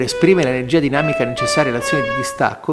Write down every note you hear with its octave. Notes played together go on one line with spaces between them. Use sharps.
B4
E5
D5
C#5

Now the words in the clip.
esprimere l'energia dinamica necessaria all'azione di distacco,